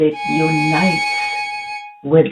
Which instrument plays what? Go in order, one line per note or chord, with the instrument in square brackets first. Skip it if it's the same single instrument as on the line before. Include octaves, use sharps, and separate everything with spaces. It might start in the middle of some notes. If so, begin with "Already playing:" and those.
[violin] G#5 C#7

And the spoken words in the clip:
it unites with